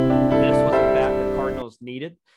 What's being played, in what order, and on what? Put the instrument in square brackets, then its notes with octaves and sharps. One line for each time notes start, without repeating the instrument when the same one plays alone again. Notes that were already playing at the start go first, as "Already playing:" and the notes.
Already playing: [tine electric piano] C3 [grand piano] C4 E4
[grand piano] D4 G4
[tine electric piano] G3 [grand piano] E4 A4
[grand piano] A4 D5
[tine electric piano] G3 [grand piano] C5 E5